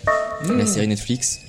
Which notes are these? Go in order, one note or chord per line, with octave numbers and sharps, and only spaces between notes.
A4 D#5 E5 C#6 E6
A#4